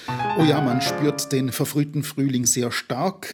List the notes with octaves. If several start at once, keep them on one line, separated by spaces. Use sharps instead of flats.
B2 A5
G#3 G#5
A5
B2 G5
G#3 F#5
C#3 F5
F3 G#3 D5
C#3